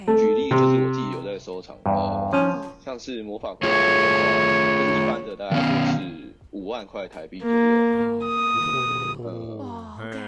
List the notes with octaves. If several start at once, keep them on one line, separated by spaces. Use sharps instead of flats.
A3
C3
E2 G2
F3 C#4
A3 F4 G#4 C#5
D#3 B3 C#4 F5
A#3
D#6